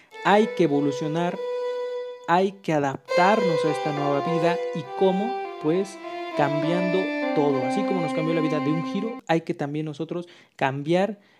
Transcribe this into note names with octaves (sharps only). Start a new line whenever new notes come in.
A4
B4
B4
B4
C5
B4
G4
F4
B4
G4
F4
E4
F4
E4
D4
C4
C4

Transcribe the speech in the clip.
hay que evolucionar, hay que adaptarnos a esta nueva vida y cómo, pues cambiando todo. Así como nos cambió la vida de un giro, hay que también nosotros cambiar